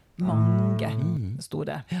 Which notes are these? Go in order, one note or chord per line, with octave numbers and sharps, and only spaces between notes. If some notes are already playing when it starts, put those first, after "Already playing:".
A2